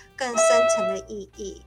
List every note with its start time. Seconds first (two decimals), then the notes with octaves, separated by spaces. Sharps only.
0.34 E5